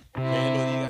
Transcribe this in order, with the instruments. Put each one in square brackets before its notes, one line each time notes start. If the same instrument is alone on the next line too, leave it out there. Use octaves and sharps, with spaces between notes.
[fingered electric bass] C3 [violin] C4 E4